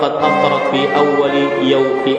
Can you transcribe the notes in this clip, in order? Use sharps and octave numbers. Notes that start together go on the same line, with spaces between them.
C#3 G3 C#4 C5
G4
F4
G4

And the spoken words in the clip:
qad aftarat fi awwali yaw fi